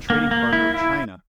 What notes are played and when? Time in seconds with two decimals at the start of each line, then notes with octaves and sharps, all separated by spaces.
0.10 A#3
0.31 A#3
0.53 E4
0.74 E4